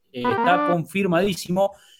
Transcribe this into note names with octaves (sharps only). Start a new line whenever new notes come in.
B3
G4
A#3
B3
D4